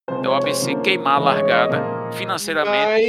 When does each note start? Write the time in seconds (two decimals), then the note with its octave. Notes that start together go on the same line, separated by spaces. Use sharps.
0.08 C3 F3 G#3 C5
0.26 C#5
0.44 C5
0.62 D3 F3 A#3 C#4
1.16 A2 E3 G#3 C#4
1.34 C#5
1.52 D#5
1.70 A#2 F3 A#3